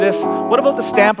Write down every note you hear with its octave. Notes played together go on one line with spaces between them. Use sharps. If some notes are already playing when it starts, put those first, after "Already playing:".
Already playing: E3 G#3 D#4
A2 F#3 C#4
B3 F#4 B4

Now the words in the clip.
this. What about the stamp